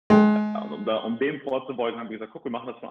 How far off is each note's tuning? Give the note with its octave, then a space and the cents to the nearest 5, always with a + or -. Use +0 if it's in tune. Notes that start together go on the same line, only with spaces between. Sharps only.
G#3 +30 G5 +0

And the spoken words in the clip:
Ja, und um, da, um dem vorzubeugen, haben wir gesagt, guck, wir machen das von